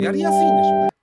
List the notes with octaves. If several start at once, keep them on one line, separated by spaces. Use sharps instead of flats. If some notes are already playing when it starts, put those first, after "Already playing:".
Already playing: G2 G3
E5 G5